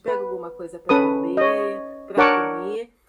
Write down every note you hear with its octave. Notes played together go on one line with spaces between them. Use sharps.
B4
C#4 A4 B4 D#6
C#5 D#5
D4 A#4 C#5 F#5 A5 D6